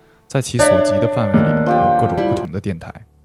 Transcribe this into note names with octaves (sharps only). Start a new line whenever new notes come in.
D4 C#5 D5 E5
D#2
F3 G4 G5
G3 E4